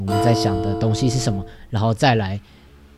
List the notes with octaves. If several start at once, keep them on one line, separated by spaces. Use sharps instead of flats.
A2 F4 B5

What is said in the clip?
我们在想的东西是什么？然后再来